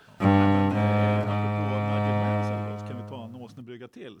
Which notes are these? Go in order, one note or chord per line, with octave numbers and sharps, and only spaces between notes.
G2
G#2
G#2